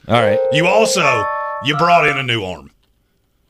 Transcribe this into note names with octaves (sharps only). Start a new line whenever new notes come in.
A4 A#4 C5 G5
D5 D#5 A5 C#6 E6 A6
F5 D6 E6 F6